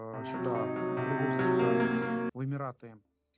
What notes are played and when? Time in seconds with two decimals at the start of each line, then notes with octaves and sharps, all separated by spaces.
0.13 C3
0.34 F#3
0.55 D#4
0.76 F#3
0.97 C3
1.18 C3
1.39 F#3
1.59 A#3
1.80 A#3
2.02 A#3